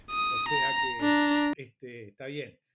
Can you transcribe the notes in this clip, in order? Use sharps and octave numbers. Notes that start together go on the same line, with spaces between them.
D#6
A#5
D4 A#5